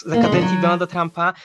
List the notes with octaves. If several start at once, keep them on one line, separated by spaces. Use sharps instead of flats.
A#3
G#3
D3
F#3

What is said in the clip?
za kadencji Donalda Trumpa,